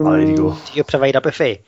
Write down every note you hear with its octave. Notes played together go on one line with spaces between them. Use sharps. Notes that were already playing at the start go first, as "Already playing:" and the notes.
Already playing: D#3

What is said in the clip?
there you go. Do you provide a buffet?